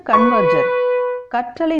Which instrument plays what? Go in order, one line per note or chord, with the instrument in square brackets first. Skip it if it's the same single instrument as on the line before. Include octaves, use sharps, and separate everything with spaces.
[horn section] B4 [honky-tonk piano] C#6